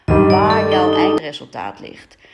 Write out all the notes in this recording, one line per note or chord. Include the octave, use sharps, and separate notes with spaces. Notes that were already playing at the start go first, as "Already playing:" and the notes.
G2 D#3 G3 D#5
D5
A4
D#4
D#4